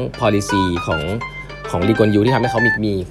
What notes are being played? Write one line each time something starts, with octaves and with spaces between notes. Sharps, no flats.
D5
B4
D#6
F5
C6
D5
A3
C4
G5
A#5
G5
A5